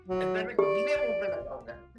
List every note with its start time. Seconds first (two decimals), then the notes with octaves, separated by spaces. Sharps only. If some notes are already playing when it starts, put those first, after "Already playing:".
0.08 F#3
0.59 G4 D5